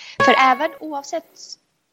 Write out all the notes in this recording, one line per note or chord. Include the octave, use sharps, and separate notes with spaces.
C#5